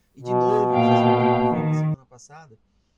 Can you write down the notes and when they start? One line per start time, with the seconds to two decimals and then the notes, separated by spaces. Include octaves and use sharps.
0.21 B2
0.72 A#2 F5 G5
1.51 D#3